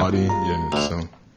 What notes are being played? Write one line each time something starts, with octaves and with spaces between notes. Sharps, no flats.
B2 F4
G3 G#3 F4 A#5
D2 D3